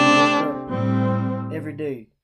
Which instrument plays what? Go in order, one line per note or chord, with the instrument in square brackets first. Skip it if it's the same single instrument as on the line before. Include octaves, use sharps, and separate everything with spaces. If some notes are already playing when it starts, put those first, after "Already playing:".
Already playing: [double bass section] C3 A3 C4 [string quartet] D4
[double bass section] A2 G3 C4